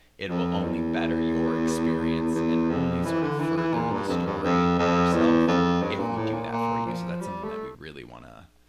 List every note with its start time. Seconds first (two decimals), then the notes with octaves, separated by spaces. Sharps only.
0.28 F2
0.63 E2
2.35 E2
2.70 F2
3.05 E3
3.22 D3
3.39 E3
3.57 E3
3.74 A#2
3.91 G2
4.08 F2
4.26 G2
4.43 F2
4.78 F2
5.13 E2
5.47 F2
5.82 G2
5.99 A#2
6.16 A2
6.33 A#2
6.52 A#2
6.86 F3
7.21 G3
7.44 A3